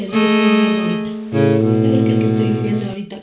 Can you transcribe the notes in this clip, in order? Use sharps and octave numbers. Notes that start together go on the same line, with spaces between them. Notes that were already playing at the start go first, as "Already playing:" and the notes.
A3 G#4 D#5
A2 C#3
B2